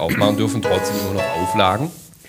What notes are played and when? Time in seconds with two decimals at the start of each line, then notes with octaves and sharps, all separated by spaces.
0.22 C#4
0.64 G#3 B4
1.18 C#5 E5 A5